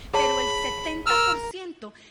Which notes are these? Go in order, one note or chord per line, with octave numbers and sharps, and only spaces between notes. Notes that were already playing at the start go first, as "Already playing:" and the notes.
G#4 C#5 A5 B5
A#4 E6 F6